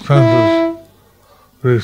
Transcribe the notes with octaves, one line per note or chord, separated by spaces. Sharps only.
E4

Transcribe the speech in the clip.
senses to be